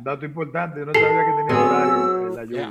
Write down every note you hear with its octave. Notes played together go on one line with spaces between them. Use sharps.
A4 C7
F#3 B3 C4 G#4 E6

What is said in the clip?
Dato importante, yo no sabía que tenía horario en la lluvia.